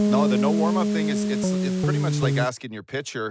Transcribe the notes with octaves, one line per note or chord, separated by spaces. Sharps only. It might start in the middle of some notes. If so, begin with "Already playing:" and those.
Already playing: G#3
F#3
D3
C#3